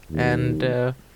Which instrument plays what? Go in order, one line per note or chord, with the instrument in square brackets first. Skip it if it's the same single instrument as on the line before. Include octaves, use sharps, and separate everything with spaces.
[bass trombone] D#2